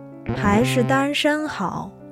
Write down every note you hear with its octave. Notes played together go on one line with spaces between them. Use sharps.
A#2
C3
F#2
A#2
C3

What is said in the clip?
：“还是单身好，